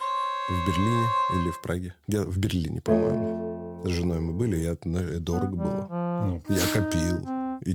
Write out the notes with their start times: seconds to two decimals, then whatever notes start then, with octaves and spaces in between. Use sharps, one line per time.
0.01 C5 C#5
2.86 F2 A3 C#5 D#5
5.31 B3
5.54 G3
5.88 F3
6.43 D#4
7.23 C4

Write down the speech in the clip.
в Берлине или в Праге. Я в Берлине, по-моему. С женой мы были, я, дорого было. Ну. Я копил. И